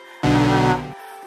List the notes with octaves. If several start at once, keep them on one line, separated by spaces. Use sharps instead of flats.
B1 B2 D3